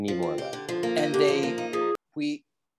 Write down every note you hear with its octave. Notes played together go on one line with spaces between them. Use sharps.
F3
C4
G4
D3
F3
A#3
D#4
D3 G4
F3
A#3
D#4
F3 G#4